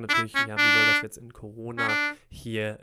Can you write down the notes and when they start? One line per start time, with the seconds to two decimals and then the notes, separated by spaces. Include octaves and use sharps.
0.09 D4
0.13 E4
0.35 C#4
0.58 D4
1.78 C#4
1.88 D4